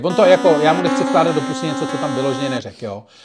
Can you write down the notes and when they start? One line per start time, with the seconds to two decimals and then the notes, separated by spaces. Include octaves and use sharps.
0.10 B3
0.25 C#4
0.45 D4
0.66 C#4
0.86 C4 C#4
1.07 C#4
1.27 C4
1.68 C#4
1.89 C#4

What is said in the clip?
On to jako, já mu nechci vkládat do pusy něco, co tam vyloženě neřekl, jo.